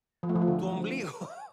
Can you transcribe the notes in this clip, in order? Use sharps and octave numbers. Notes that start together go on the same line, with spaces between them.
F3
A3
F3
A3
D3